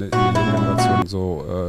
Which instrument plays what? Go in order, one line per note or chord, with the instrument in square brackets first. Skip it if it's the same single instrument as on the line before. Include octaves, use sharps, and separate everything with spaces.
[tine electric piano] A#2 [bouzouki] F#4
[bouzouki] E4
[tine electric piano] G#3 C#4
[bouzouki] E4
[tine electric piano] A#2 [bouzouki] F#4